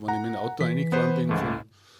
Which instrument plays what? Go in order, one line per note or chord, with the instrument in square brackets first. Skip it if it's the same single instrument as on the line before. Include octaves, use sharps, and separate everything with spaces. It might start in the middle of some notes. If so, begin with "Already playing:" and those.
[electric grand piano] F#5 A#5
[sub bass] E3 [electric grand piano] B6
[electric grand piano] B3 B4 C5
C#2 G#2 A3